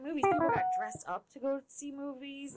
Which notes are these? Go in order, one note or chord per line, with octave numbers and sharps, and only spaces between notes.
G4
F5
E4
A#4
F#5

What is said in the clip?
movies. People got dressed up to go see movies.